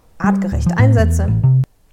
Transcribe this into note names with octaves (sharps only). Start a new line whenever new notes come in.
G3
D1
F3
A2
E2
A1
C3